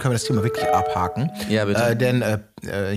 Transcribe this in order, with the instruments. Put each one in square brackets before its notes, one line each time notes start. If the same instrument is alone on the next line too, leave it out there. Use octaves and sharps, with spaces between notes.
[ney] A4
[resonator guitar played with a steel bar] D#5 F#5
[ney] G#3